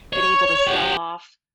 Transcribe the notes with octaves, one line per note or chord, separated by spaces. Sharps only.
C#5
G4 F#5